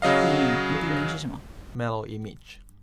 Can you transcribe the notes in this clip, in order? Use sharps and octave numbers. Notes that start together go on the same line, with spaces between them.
C#3 F#3 D#5 F5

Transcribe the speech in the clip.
笔名，你笔名是什么？Mellow Image。